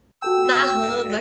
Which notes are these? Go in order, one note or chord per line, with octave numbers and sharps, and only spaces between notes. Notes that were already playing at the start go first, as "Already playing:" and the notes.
F#4 A4 G5 E6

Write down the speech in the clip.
narrando é.